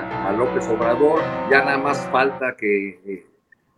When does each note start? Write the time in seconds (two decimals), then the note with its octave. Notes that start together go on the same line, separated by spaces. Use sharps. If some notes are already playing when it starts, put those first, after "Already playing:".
Already playing: B1 A2 F#3 E5
0.11 B1 A4
0.46 A2 F#3 B4
0.82 E2 C5
1.16 C3 F#3 C4 D#5
1.52 E2 G5
1.87 C3 F#3 C4